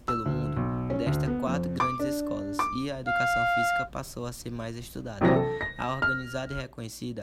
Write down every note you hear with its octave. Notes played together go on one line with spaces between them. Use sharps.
E6
D2
B1
C#4
D2
B3
F2
D6
D4
D6
F5
A#1 C3 E3 F#3 C4 A#6
A4
A#6
F6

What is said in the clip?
pelo mundo destas quatro grandes escolas e a educação física passou a ser mais estudada. A organizada e reconhecida,